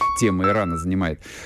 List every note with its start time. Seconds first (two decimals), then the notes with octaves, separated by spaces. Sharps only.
0.01 C#6
0.44 E6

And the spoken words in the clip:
тема Ирана занимает.